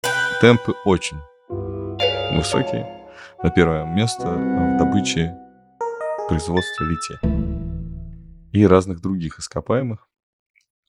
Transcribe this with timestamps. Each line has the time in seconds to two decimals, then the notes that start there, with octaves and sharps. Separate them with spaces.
0.04 B4 G5
1.50 C#2 G2 B3 E4 F4 G4
2.00 F#4 G#4 A#4 B4 C#5 D5 F5
2.52 F2 G#2 C#5 A5
3.39 F#4
4.19 C2 B2 C4 F#5
5.81 A#4
6.01 D#5
6.18 G#4
6.57 A6
6.78 E6
7.23 D1 C#2 E3 A3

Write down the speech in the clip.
темпы очень высокие. За первое место в добыче производства лития и разных других ископаемых.